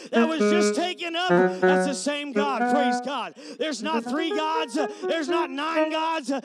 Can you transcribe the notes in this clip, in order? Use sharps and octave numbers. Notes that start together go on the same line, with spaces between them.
A#3
G#3
F3
F#3
F#3
G#3
B3
G#3
A#3
B3
F#4
G#4
A#4
G#4
F#4
F4
D#4